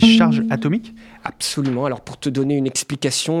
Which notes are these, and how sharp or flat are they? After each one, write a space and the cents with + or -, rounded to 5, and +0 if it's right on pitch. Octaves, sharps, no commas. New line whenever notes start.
A3 +40